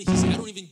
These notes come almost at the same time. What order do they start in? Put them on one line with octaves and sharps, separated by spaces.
F#3 A#2 F2